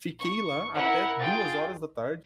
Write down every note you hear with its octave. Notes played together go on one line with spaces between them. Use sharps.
C#6
E4 A#4 F#5
F4 G#4 G5 A6